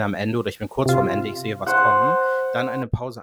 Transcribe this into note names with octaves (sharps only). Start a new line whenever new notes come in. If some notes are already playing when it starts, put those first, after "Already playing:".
C3 F4
C5 F#5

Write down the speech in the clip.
am Ende oder ich bin kurz vorm Ende, ich sehe was kommen, dann eine Pause